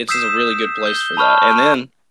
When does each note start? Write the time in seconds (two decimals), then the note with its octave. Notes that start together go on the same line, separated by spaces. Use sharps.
0.09 D#6 E6 G6 B6 C7 E7
0.85 G6 G7
1.17 A5 B5 C#6 F6